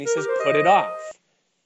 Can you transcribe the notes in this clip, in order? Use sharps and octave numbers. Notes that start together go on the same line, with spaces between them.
A#4
G4
C5
D#5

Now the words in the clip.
He says, put it off.